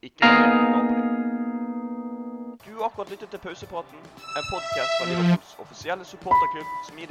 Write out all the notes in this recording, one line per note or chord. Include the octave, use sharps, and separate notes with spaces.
A#3 B3 D#4 G#4 F5 A#5
E6
E5
F3
B5